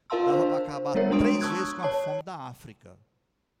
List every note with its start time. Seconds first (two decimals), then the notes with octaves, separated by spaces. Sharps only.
0.10 F4 A#4 F5 A5 C6 E6
0.29 D4 C5
0.95 F3 G3 B3 A#4 C#5
1.10 G#3 D4 A#5 C6 D#6 D7
1.41 A5 C#6 D#6 E6 F#6 G#6
1.83 C#5 A5